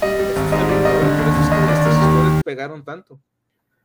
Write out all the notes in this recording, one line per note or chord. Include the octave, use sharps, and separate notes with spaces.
G3 D#5
G3
G#1
G#2 D#5
G3 D5
D#3 D#5
D3
D#2
D3
D#2 D#5
D#2 D5
D#2 A#4
D#3 G4